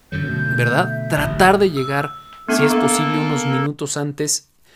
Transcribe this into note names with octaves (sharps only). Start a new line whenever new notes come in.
F#2 D3 F#3 G6
B2 D3 A3
E5
D1 A1
E6
A3 B3 D4 D6
A#3 A4